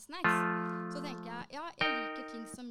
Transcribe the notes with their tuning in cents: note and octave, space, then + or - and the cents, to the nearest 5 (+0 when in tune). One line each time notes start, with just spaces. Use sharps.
F3 +0 A3 -15 F4 +0
D#4 +0 A#4 -20 G5 +0